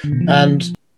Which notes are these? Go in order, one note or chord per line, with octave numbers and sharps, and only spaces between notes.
D3
B2
F3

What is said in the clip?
and